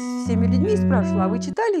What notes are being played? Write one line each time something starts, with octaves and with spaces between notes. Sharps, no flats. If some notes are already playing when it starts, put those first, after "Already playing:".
Already playing: B3
F#2
F#3
E4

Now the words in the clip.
всеми людьми и спрашивала, а вы читали